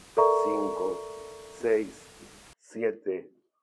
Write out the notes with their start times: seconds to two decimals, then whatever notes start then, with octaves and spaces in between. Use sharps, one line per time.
0.17 A4 A#4 D5 E5 A#5 C#6